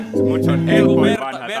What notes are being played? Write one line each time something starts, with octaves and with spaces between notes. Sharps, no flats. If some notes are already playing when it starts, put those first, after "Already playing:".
Already playing: A3
C4 D#4 G4 B4
E3
G3 C4 E4
G#3